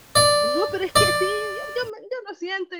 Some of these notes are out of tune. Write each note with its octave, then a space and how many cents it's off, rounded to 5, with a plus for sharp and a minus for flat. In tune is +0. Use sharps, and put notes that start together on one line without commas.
D5 +0
D5 +10